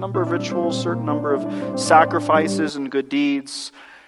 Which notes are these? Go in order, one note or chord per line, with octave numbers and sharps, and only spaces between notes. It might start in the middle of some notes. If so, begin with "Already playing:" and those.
Already playing: A#2
C4 E4 E5
D4 D5
G3
C4 C5
A#2 C4 C5
A#2 A#3 A#4
C5
D4 D5
E4 E5
G3
D4 D5
A2 C4 C5
C4 C5
A2 D4 D5
C4 C5
D4 D5
G3